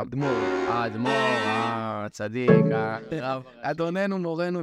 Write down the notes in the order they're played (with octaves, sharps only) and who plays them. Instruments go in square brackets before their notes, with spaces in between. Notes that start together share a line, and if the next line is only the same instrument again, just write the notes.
[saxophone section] D#2 [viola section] C#4 F4 F#4
[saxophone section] A3 [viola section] C4 E4 A#5
[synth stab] C#3 E3 G3 A3 A4 C#5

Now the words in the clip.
אדמו"ר, האדמו"ר, הצדיק, הרב אדוננו, מורנו